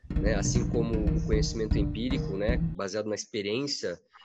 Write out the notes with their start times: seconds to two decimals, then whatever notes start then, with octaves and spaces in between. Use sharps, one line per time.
0.10 D3
0.16 D#3
0.26 D3
0.36 C#3
0.45 B2
0.55 E3
0.74 D#3
0.93 E3
1.07 D#3
1.33 D#3
1.71 D3
2.10 D#3
2.49 E3